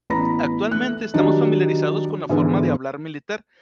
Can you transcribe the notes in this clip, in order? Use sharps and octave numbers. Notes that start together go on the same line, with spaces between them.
A1 B3 A#5 B5 A#6
A3 F#6
D#3 F#3 G3 D4 D#4
G#2 D3 E3 G#3 B3 E4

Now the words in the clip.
Actualmente estamos familiarizados con la forma de hablar militar